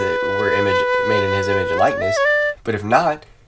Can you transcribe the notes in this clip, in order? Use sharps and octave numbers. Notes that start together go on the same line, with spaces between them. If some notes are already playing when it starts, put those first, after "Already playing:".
Already playing: B4
C#5
D5
E5
C#5
D5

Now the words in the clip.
it we're image made in his image and likeness. But if not